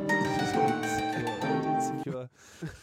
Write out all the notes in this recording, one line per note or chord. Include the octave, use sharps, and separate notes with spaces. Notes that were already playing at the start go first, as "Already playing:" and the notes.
Already playing: D#3 G3 D4
A#5
G5
F#5
A#2 A3 D#4 G5
F#5
G5
G5
A5
A5
C3 D#3 A3 D#4 G5